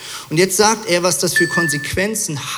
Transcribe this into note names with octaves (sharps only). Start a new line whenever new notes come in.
A6